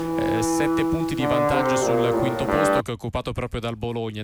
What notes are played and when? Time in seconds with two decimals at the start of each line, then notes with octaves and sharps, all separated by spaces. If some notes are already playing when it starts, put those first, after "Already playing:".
Already playing: E3
1.19 D3
1.52 C3
1.84 A#2
2.15 A2
2.48 G2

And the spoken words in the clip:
eh, sette punti di vantaggio sul quinto posto che è occupato proprio dal Bologna.